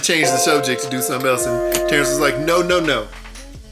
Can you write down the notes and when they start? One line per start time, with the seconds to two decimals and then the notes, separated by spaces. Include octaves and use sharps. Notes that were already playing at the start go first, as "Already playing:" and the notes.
0.23 A4 C5 F5
1.32 F4 D#5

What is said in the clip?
change the subject to do something else, and Terrence was like, "No, no, no.